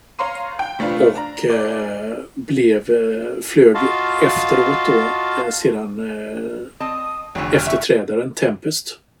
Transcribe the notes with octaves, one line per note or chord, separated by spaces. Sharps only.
C#5 F5 A#5 C6 D#7
G5
C3 A3 D4 F4 B4
D4 A#5
D5
F4 F#4 D#5 F5 A5
C4 D#5 A5 D#6
F1 D3 E3 F3 C#5 G#5
F6
E5 C#6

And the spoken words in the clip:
Och eh, blev, eh, flög efteråt då eh, sedan eh, efterträdaren Tempest,